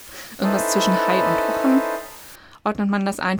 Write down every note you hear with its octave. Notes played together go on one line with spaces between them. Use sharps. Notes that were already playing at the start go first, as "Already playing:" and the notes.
C#4 D#4 E4 A4 B4 C5